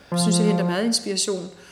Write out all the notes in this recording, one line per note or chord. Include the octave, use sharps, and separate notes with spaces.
F3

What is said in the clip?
Jeg synes, jeg henter meget inspiration.